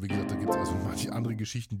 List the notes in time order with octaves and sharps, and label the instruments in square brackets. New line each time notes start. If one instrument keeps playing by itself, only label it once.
[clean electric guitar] G#2 C3
[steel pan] F4 A4 C5